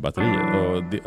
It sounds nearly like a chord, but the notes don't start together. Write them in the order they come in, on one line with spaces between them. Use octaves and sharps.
F#3 D4 E3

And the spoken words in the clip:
batteriet. Och det,